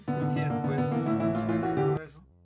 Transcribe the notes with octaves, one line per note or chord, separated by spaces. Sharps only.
D3 B3
D3
D3
D3 A#3
D3 B3
D3 B3
E3 A#3
A2 E4
E3 E4
A2 F4
E3 F4
E3 F#4
D3 G4